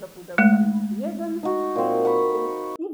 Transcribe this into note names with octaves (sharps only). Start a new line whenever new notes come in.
G#3 A3
D#4 F#4
A#2 C4
F#5 B5 C#6